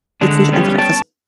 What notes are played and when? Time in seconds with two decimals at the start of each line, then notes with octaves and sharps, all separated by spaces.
0.21 D3 G#3 D4
0.52 G3 B3 C#4 G4
0.78 C#5 G5 A5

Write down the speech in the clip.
jetzt nicht einfach etwas